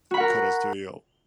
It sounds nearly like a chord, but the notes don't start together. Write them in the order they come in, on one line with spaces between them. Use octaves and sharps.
F#4 B5 F#5 A#4 A#5